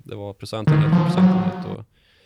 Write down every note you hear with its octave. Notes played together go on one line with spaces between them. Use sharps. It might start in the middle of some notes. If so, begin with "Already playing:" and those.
D#3
F3
F#3